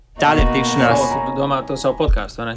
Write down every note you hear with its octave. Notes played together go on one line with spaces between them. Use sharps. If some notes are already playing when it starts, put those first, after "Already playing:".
B2 A#3 D#4 F#4 D#5
C#5
G#5
B5
A#5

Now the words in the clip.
Tāda ir tikšanās. Šau, tu domā to savu podkāstu, vai ne?